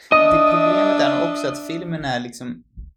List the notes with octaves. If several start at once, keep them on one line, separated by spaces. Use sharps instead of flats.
D4 D#5 E5 D#6